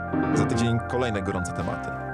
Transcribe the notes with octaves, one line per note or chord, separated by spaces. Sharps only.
C3 D#3
C3 D#3
A#2 D3
C3
A#2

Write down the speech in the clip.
Za tydzień kolejne gorące tematy.